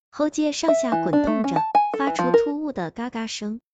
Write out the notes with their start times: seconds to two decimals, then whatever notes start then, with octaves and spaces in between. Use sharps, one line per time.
0.68 E5
0.92 E3
1.13 D4
1.27 A3
1.44 C#4
1.56 A5
1.75 G#5
1.94 A4
2.07 E3
2.19 F3
2.34 A#4